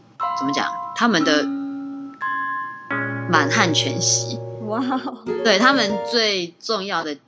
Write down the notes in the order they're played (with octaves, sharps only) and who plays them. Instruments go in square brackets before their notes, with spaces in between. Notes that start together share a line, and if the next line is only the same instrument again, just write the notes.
[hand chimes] F5 B5 C6 E6
C#4 E6 F6
C6 G#6 A6
[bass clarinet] A#2 [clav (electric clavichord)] G#3 C#4
[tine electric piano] F#4 A#4 C#5
[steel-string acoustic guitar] A#3 G#4 A4 [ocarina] F#4
[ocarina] C#5
D5
[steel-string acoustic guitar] D3 A#3
A#4 F5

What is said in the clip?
怎么讲？他们的 满汉全席， 哇 Wow，对，他们最重要的。